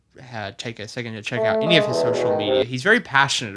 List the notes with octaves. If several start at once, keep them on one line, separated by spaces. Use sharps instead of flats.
A3
G#3
E2
B2
D#3
C3